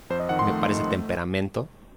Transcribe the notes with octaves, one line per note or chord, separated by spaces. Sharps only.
F2 C5
D#5
D#3 F#5
C6
A3
D#3
A3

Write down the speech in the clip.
me parece temperamento.